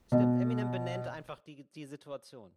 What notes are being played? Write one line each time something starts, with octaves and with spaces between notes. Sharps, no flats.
B2